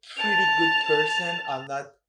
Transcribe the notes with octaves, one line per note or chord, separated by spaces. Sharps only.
A5 F7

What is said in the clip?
pretty good person i'm not